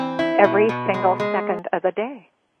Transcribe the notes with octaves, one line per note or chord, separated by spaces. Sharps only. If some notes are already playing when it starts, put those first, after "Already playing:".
Already playing: E3 C4
E4
B2
B2
G#3
G#3